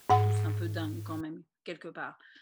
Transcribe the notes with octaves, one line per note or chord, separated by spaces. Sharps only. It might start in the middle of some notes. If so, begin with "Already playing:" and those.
G#2 F#5